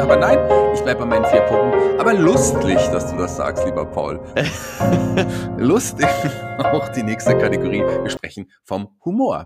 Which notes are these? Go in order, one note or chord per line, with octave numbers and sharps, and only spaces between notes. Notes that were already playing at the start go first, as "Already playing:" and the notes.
Already playing: D#2 C#3 G3 C#4 C#5 F5
C5 D#5
C5 D#5
G#4 C5
A#4 C#5
F5
C5 D#5
G#4 C5
G4 A#4
G4 A#4
C#5
F1 D#2 C#3 G#4 C5
A#4 C#5
F5
C5 D#5
C5 D#5
A#1 G#2 F3 C4 C#5 F5
C#5 F5
C#5 F5
F1 F2 C3 C5 D#5
C5
A#4 C#5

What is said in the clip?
Aber nein, ich bleib bei meinen vier Punkten. Aber lustig, dass du das sagst, lieber Paul. lustig. auch die nächste Kategorie. Wir sprechen vom Humor.